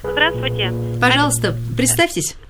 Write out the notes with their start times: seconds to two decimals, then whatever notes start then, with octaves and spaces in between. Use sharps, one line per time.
0.04 B1 G#4 B4
0.34 A#2
0.64 A#2
0.95 G#1